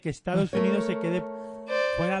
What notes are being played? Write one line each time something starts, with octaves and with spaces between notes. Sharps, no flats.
A3 A#4 C#5
C5 D5